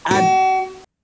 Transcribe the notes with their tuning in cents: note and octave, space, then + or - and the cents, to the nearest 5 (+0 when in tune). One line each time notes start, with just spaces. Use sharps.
F#4 +35